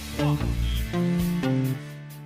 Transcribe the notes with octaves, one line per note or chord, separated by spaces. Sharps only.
D3
A#1
F3
C3